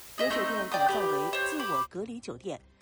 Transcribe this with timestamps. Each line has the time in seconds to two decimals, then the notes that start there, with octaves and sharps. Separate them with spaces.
0.18 G#4 D#5 E5
0.30 A3 C4 D#4 G6
0.72 D5 G5 D#6
0.89 G4 B4
1.33 C5 C#5
1.59 B5 D6